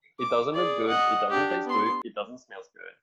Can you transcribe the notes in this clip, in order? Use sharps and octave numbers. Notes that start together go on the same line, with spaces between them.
D6
G#4 D5
D#5 F#5
D4 G4
B3 C6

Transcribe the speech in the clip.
It doesn't look good. It doesn't taste good. It doesn't smell good.